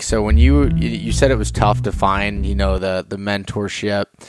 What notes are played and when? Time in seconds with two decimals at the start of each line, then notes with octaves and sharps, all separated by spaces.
0.09 G3
0.30 D2
0.64 E3
1.09 A#1
1.59 B2
1.93 G3
2.16 E3
2.36 C2